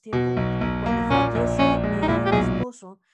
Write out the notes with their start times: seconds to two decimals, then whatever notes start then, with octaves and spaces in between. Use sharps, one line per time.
0.13 B2
0.37 B1
0.61 B1
0.86 A#3
1.10 A#2 C#4
1.35 A#1
1.59 A#1 C#4
1.83 G#3
2.02 D#4
2.08 A#2 E4
2.26 G4
2.32 B1 G#4